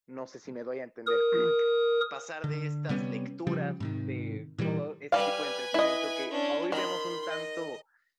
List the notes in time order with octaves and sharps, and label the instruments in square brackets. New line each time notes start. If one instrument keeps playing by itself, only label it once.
[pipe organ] A#4 D#6
[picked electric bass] D3
C3 G3 B3 C#4
C#3 F3 G3
G#2 C3 D#3
A#2 E3 F3 G3
[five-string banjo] G3 F5 [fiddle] B4 G#5
[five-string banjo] E4 D#5
[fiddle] C#4 D4
[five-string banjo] D#3 [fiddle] B5 C6
[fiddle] D#5